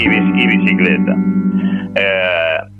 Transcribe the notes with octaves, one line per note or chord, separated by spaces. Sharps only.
F#3 G3 B3 D4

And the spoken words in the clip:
y, y, bicicleta. Eh,